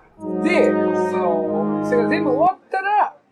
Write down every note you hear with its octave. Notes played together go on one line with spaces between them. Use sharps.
G#2 F#3 D#4
G#2 D#3 G#3 F4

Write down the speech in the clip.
で、その、それが全部終わったら、